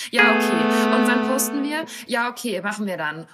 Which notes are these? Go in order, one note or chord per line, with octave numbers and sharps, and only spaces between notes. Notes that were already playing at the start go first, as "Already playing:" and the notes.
A3 B3 G#4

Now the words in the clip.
Ja, okay. Und wann posten wir? Ja, okay, machen wir dann.